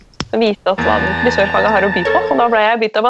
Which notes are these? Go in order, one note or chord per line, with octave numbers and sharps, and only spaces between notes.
E2 A#3 A5 A#5
A4 A#4 C#5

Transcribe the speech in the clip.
Som viste oss hva frisørfaget har å by på, og da ble jeg bitt av